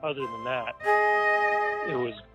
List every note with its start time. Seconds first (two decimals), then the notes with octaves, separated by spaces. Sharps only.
0.20 C6
0.84 G#4 D#5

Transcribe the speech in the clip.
other than that, it was,